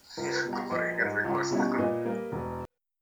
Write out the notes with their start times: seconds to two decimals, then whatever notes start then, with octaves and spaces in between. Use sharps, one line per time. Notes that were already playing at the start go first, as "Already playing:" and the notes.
0.17 C#2 A#4
0.29 A#4
0.35 B4
0.45 B2 G3
0.53 G5 A#5
0.71 A#1 B4 D#5
0.98 G#2 G3
1.24 C#2
1.51 B2 G3 C#4 E4
1.78 A#2 B4 D#5
2.05 G3 A#3
2.32 E1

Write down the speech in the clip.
Gue baru ingat Rui Costa.